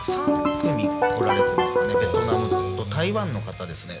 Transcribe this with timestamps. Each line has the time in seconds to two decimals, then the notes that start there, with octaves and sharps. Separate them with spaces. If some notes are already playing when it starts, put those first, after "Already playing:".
Already playing: B5 D6
0.08 F#4
0.27 D4
0.45 D4 C6 E6
0.64 D4
0.83 D4
1.02 B4 F#5 A5
1.21 F#4
1.29 G5 B5
1.39 B4
1.58 F#4 A5 C6
1.76 B4
1.94 B4
2.14 A4
2.32 F#4
2.52 F#4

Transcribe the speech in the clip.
3組来られてますかね。ベトナムと台湾の方ですね。